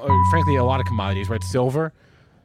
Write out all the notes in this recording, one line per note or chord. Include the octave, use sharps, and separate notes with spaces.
F#2 B5